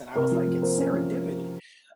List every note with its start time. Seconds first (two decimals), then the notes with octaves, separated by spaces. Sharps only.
0.16 C3 A#4
0.31 F3
0.47 F3
0.62 A#3 C5
0.78 C#4
0.93 F3